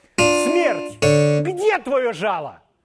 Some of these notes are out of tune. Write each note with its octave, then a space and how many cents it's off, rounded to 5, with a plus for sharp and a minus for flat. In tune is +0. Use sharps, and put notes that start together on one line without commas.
D4 +0 F4 +15
D3 +0 C#5 +0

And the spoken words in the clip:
смерть, где твое жало?